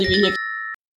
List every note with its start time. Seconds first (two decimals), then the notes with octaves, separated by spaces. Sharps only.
0.04 A#6
0.14 A6
0.23 E6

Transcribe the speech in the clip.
die wir hier